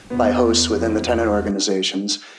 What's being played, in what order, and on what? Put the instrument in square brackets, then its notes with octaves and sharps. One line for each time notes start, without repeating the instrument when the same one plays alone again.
[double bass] E2 [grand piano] B3
[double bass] F2
E2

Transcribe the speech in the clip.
by hosts within the tenant organizations.